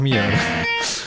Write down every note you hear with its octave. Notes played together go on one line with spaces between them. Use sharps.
C4 F4
E2 A#3
A#4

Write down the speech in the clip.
mir?